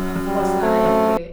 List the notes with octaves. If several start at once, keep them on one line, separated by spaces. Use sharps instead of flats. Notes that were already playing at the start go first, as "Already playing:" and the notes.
Already playing: F#2
F#2
G3
F#3
A3 C4
F#2